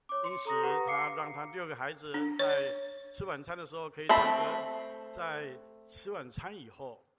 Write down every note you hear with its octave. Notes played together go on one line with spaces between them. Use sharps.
C#5 D6
C6 C#7
A4 A#5 D#6 A#6
G4 B4 F#5 A#5
F5 D6 C7 C#7
D4
C#5
A3 C4 A5 B5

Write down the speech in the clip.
因此他让他六个孩子在吃晚餐的时候可以唱歌，在吃晚餐以后